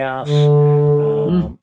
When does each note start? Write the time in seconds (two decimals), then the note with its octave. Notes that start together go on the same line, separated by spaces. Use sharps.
0.21 D3